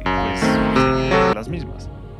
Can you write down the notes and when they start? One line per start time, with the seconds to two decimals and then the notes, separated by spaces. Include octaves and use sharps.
0.06 F#2
0.42 D#3 A3 C4
0.76 C3
1.11 F#3 C4 F#4 A4